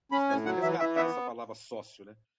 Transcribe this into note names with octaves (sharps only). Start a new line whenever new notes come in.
C#4 B5
A2 G#5
F#3 F#5
E3 E5
E3 E5
B3 E5